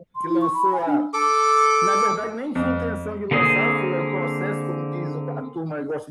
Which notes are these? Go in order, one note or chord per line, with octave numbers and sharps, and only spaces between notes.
C6
E4
C#6
B5
G#5
D4
A4 D6
F2
D3 A#3 C4 G#4 D#6